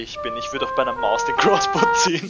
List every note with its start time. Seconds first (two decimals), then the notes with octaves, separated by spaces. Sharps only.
0.16 D5
0.55 C5
0.96 A#4
1.37 G4
1.76 A#4